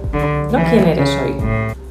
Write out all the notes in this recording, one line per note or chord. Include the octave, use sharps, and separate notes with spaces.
D3
E3
C#3
A2